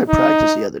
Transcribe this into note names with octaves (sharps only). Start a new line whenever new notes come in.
D#4